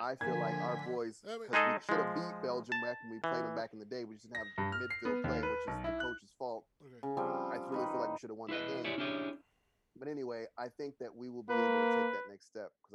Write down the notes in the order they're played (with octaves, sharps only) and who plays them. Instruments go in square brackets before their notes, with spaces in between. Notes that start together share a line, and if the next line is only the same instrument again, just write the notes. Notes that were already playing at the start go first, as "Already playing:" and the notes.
[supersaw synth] D3 B6 [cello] F3 [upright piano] A#3 G#6 [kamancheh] G#5
[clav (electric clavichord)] G#3 D#4 G#4 A4 D#5
F3 G#3
A5
E3
[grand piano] A#6
G2
F6
C7
B3
D#2
B4
B1
E4
F#6
[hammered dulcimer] C#3
F3 G3 C4
D#3 D#4 B4
[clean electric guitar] E4 G#4 B4 D#5
E4 G4 G#4 C#5 D5
C#4 D4 E4 G4 G#4 C#5
[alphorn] A#3 [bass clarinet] B4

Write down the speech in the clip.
I feel like our boys, I mean- because we should have beat Belgium back when we played them back in the day. We just didn't have midfield play, which is the coach's fault. Okay. I really feel like we should have won that game. But anyway, I think that we will be able to take that next step because